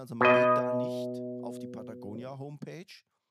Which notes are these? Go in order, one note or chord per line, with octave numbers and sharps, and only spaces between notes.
B2 D#5